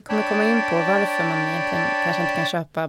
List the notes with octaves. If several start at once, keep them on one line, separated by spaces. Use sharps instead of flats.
D4 C#5 D5 G5 A5 B5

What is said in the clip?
kommer komma in på varför man egentligen kanske inte kan köpa